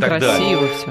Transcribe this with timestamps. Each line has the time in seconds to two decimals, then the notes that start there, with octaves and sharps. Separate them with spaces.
0.24 C#3 A4 F5 D6